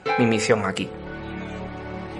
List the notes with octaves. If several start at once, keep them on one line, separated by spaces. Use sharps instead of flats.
A4 B4 C5 E5 G5 G#5